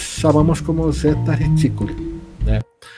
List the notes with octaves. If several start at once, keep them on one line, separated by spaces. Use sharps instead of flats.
G#2
F#3
D2
C2
F3
A#1
D#3
G#2
E4
E4
F#3
A1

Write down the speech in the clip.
chamamos como Zeta Reticuli, né?